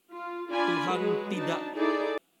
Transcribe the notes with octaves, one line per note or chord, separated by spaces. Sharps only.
F4
D4 F4 D5 G#5 B5
F#3 G#3 G#4 B4
D4 D#4 A5
D#4 E4 G#4 A4 D5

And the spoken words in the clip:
Tuhan tidak